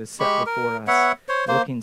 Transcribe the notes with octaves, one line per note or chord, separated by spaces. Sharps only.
G#3 G4 B5 C#6
A#4
B3 C#5 E5 F#5
C5 C#5
A#3 C5